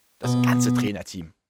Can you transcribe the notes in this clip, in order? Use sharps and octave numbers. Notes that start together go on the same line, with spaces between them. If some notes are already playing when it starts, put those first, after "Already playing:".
B2